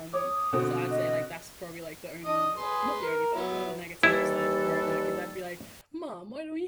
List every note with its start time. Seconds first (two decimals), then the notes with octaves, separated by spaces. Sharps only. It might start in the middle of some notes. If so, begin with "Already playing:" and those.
0.13 C#5 D6 D#6
0.53 B2 D3 C4
0.90 D#5
2.26 D4 D#5 D#6
2.57 G#4 B4 C6
3.02 A#4
3.35 F#3 B3 E4
4.03 D#2 E3 G3 E4 A4